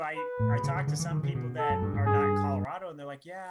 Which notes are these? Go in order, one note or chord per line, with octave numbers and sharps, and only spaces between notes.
B4
A2
B2
C#3
C#3
D3
E3
D#3
C#3
B2
A4
F#2
G2
G#2
G2 G#4